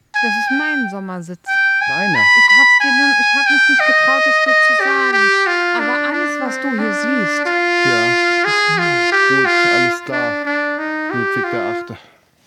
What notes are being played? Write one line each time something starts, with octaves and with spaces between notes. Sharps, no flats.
G#5
G5
G5
G#5
B5
B5
G#5
G5
D#5
D#5
G4
G4
F4
D4
D4
C4
D4
F4
G#4
F4
G4
F4
D4
D4
D#4
G4
F4